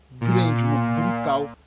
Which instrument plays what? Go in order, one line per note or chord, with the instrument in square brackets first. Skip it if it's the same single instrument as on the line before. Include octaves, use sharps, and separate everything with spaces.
[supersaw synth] A#2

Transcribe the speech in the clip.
grande, uma brutal